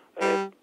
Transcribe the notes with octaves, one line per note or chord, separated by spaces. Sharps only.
G3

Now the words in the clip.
ε,